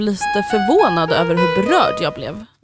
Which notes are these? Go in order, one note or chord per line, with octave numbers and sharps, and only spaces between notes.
G#5
F#5
G#5
A#4
B4
D#5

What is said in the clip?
lite förvånad över hur berörd jag blev.